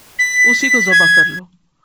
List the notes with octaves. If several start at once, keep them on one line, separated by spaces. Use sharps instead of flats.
B6
G#6